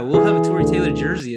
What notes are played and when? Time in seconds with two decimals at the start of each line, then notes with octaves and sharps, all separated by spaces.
0.13 E3 G#4
0.59 D2